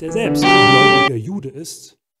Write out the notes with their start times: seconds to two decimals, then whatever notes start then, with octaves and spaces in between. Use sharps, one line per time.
0.08 E3
0.25 D3
0.42 F#3 G4
0.54 G3
0.66 G3
0.80 A3
0.92 C#4